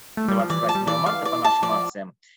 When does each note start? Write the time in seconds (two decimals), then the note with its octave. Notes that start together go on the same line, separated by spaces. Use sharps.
0.17 A3
0.28 G3
0.39 F3
0.50 E3 D5
0.63 F3
0.69 A5
0.75 G3
0.87 E3 D5
1.06 F5
1.25 D5
1.44 A5
1.63 F3 D5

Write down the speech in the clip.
28 марта по нашим акциям